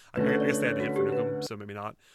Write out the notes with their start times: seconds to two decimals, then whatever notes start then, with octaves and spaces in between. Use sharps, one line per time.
0.16 D2 D3 A3 C#4 B4
0.29 C#5
0.40 D5
0.52 C#5
0.65 C#5
0.80 F#4
0.96 G4
1.12 B4